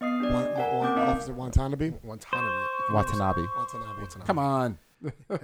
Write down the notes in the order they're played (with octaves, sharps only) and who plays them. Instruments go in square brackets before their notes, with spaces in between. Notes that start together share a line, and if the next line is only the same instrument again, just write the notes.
[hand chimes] B3 D#5 D#6 C7
D4 G4 D5
A#4 F#5 G#5
A#3 C4 C#4 D6 G6
D#4 A#4 D#5 F5
[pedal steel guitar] C5 [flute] C#6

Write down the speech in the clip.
one, one, one Officer Watanabe. Watanabe. I can Watanabe. Watanabe. Watanabe. Come on.